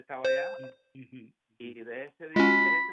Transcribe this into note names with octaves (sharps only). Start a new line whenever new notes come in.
C5
G#3 C#4 F4 F#4 B5